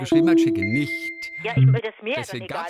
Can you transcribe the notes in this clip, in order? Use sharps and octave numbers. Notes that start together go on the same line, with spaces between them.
E4
C7
C3